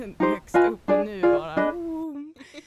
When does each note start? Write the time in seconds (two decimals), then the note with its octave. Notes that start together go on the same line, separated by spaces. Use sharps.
0.20 D#4 G4 C5
0.54 F4 B4 D#5 G#5
0.88 D4 G#4 D5
1.23 F4 G#4 D5
1.57 D4 G#4 B4 D#5